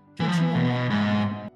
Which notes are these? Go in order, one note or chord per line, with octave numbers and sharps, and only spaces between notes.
E3
F3
E3
B2
G#2